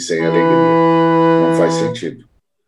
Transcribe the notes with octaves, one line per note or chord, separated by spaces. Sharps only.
E3 B4